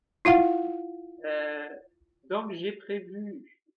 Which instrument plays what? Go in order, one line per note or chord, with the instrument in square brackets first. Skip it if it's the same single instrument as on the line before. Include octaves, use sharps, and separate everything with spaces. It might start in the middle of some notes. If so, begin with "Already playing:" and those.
[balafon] E4 F4 F5 F#5